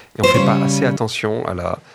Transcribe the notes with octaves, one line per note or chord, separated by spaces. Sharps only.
C5
C#3 G3 C#5